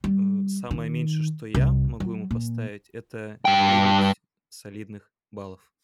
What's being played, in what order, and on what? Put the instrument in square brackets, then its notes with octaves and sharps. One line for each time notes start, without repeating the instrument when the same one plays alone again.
[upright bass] G3
D#3
C2
F#3
A#2
[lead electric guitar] G2 G5